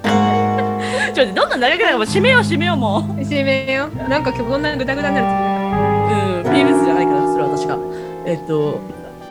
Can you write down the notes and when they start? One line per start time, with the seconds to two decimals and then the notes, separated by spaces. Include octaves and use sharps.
0.04 G#2 A#3 F#4 F#5
2.07 D#2 G#2
3.93 B1 C3 C4 A#4
4.98 G3
5.73 G#1 G#4
6.44 E3 C#4 D4 F#4 A#4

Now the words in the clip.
ちょっとどんどん長くなるもう締めよう締めようもう。締めよう。なんか今日こんなグダグダになるつもりなかったんだけど。うん、PMS じゃないから、それは私が。えっと、うん